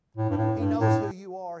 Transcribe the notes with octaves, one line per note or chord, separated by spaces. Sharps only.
A2
G2
A2
G2
A2